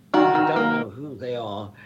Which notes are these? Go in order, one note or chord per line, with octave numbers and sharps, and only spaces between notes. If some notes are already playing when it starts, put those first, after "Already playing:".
D#3 F#4
D#3
A#3